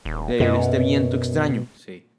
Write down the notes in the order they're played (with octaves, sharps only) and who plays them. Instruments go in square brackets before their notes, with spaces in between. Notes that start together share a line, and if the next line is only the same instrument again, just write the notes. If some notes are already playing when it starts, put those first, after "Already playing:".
[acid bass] D#1
[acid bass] F#2 [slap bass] B2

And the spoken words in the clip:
Ok. De este viento extraño. Sí.